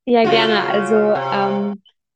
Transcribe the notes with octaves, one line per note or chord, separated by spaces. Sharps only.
C#3 F4 F#4
C3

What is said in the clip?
Ja, gerne. Also ähm,